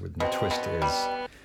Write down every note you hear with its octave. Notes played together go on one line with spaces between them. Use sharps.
B2 C4
B2 B3
G3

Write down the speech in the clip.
With the twist is